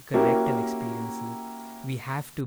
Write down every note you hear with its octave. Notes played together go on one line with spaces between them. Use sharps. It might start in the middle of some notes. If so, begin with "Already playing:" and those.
A#3 C#4 E4 F#4 G4 A#4